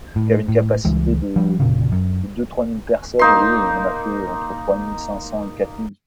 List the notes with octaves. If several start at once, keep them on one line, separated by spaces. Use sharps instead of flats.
A2
A2
C#2 E3 G3 G#3
F3 G3
F1 A#2 C#3
F#2
A#3 D#4 C6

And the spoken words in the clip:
qui avait une capacité de de 2-3 000 personnes. Et oui, on a fait entre 3 500 et 4 000,